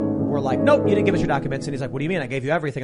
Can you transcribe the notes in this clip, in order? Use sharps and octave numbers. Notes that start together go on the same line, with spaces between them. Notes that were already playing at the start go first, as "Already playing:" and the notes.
Already playing: A1 G#2 D#3 A3 C#4 C#5
A1 G#2 D#3 A3 C#4
A1 G#2 D#3 A3 C#4 D#5
C#5
B4
A4
A1 G#2 D#3 A3 C#4 G#4
C#3 E3 B3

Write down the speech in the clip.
were like, nope, you didn't give us your documents. And he's like, what do you mean? I gave you everything.